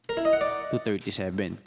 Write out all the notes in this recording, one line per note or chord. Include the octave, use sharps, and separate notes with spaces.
A#4
E4
D#5
F#5
D5